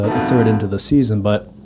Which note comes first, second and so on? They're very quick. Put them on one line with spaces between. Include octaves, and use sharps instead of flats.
D#3 A3 B2 F2